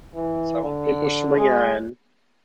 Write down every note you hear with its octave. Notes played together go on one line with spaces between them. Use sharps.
E3
D3
G#3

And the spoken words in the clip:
Sa akong VA. I-push mo yan.